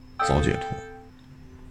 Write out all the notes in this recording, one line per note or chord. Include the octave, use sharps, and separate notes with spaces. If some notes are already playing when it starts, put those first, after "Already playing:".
A4 F5 G5 D#6 E6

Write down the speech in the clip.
早解脱。